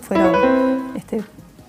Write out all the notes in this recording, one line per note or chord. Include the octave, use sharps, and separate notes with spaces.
E4
C#5
B4
C4